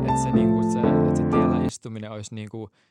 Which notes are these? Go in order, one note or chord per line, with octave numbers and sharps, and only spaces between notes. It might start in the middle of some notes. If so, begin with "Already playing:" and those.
Already playing: C2 C3 A3
A5
A2 F3 A3
F2 D3 F3 A3
F2 D3 F3 A3 D6